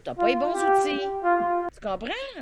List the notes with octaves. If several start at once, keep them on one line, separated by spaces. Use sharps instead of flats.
F4
G4
F4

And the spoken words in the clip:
T'as pas les bons outils. Tu comprends?